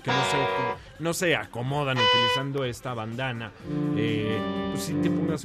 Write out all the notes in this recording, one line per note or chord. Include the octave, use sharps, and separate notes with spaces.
F#2 A#3 B3
B4
D3 F3
F#2 G3 D5
G2 D3 F3